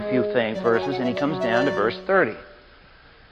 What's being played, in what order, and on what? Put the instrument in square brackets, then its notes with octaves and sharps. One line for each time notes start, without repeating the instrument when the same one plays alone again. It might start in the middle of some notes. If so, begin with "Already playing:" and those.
Already playing: [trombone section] G#3
[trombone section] F#3 [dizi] D5
[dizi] E5
C#5
G#5
F#5
E5
D5
[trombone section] F#3
[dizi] E5
D5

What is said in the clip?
few thing, verses and he comes down to verse 30.